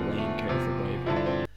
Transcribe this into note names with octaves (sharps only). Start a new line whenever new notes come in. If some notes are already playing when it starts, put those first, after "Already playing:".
Already playing: E2 D3 F3
A3
E2 C3 F3
G2 D3 F3 E4
D4
C4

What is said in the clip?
rain care for bravery.